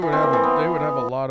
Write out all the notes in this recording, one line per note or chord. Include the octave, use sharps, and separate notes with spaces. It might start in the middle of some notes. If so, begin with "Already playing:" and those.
E3
C4
A#3
E3
B3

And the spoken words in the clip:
would have a they would have a lot